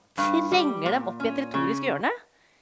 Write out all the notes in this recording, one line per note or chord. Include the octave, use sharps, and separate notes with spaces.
G2
G3
A#2
C#4
C#3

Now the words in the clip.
trenger dem opp i et retorisk hjørne.